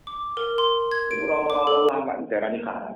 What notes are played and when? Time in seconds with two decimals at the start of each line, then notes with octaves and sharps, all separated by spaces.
0.07 D6
0.37 A#4
0.58 C6
0.91 G#6
1.11 D7
1.50 D6
1.67 A4